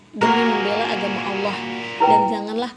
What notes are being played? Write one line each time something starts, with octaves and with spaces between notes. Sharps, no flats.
A#2 A#3 F#4 G#4 A#4
E4 B4 G5